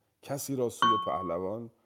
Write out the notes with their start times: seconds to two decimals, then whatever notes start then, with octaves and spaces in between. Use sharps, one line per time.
0.82 C#6